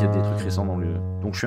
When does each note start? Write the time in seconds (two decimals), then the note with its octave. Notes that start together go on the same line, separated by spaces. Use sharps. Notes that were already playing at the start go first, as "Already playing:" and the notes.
Already playing: G#2
0.40 F#2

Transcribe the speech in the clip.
il y a des trucs récents dans le. Donc je suis